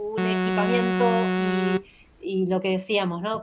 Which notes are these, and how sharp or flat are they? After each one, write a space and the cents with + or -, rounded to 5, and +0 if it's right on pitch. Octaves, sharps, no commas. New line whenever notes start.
F#3 +0